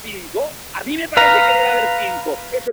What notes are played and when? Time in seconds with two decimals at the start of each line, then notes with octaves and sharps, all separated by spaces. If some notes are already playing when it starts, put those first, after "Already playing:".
1.17 B4 F5 A#5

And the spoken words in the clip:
cinco? A mí me parece que debe haber cinco. Eso